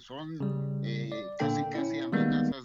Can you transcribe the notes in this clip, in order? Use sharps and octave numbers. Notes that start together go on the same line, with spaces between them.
C#3 G3
D5
A#2 D3 A#3 D4 A4 G5
C#4 E4
D#3 G3 G#3 A#3 B3 D#4